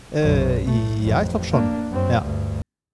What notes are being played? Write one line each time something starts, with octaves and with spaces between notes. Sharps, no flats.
B1 F#2
A3
A1 F2
A#3 D4
F#2 C4
D2 G2